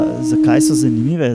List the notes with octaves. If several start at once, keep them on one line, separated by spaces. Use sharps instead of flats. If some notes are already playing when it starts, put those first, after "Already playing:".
Already playing: D#4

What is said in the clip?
zakaj so zanimive?